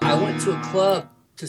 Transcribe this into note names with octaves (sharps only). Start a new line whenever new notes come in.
A#2 D#3 B3 G#5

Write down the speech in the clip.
I went to a club to